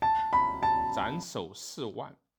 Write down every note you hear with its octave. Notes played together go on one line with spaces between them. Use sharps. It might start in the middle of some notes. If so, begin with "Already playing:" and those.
A5
B5
A5